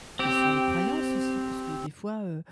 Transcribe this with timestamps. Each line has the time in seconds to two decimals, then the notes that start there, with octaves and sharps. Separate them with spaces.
0.19 C4 G4